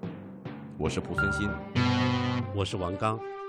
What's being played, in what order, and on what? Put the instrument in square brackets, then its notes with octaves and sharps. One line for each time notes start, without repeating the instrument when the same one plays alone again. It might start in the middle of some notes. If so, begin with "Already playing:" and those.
[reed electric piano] D2 F6
[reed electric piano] G2 [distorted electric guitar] B2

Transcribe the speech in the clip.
我是蒲存昕，我是王刚。